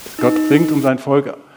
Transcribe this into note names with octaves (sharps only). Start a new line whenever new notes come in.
D#4